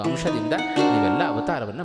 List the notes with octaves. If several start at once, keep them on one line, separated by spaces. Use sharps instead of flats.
E3
D#4
F#5
D4 F#4 A#4 C5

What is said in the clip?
ಅಂಶದಿಂದ ನೀವೆಲ್ಲ ಅವತಾರವನ್ನು